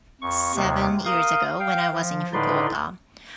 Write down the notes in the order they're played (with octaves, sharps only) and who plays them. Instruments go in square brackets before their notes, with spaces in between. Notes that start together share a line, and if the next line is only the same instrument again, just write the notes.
[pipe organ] F2 C#6
D#2 C3
A#4 F5 D#6 G6
F5 G5
F3
A2 D3 D#4 B4 D5 C6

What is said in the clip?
seven years ago when I was in Fukuoka.